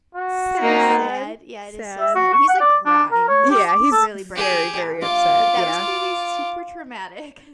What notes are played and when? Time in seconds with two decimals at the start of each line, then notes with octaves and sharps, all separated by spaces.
0.15 F#4
0.62 A#3 D#4
2.00 E5
2.15 F#4
2.33 C#6
2.49 F#5
2.60 D5
2.86 D4
3.12 A#4
3.29 C#5
3.50 G4
3.67 D6
3.92 A4
4.36 G4 G#4
5.02 F4 F5 D6